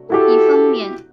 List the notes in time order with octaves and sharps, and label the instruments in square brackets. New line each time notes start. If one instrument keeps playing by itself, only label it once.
[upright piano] E4 F#4 G4 [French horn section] A4